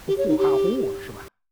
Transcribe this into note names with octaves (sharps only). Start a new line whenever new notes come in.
G4
C#5
D#4
G4